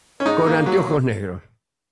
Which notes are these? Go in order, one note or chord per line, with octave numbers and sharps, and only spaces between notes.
C#4
G#2 D#4
A#3
F#3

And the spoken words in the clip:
con anteojos negros.